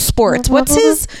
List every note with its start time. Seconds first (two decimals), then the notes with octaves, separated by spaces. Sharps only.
0.26 B3
0.47 C4
0.68 D4
0.82 D#4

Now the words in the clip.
Sports. What's his?